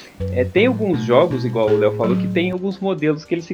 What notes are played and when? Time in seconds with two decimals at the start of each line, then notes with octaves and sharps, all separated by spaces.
0.20 F#2 B4
0.56 A2 F#3
0.93 B2 A3
1.30 B2 E4
1.67 A2 G#4
2.04 F#3